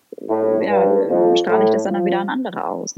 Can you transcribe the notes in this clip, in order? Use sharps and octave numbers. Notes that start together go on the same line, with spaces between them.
A2
G2
F2
A2
F3